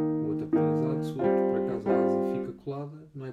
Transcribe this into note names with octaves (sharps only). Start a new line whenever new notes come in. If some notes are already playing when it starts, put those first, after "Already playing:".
Already playing: D#3 A#3 D#4
D#3 A#3 D#4
G3 C4 F4
G3 C4 F4